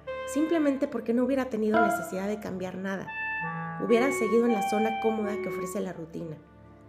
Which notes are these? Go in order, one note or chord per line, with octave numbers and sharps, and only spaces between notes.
C5
E4 F5
A5
E3
F#4
G5
F#4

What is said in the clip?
simplemente porque no hubiera tenido necesidad de cambiar nada hubiera seguido en la zona cómoda que ofrece la rutina.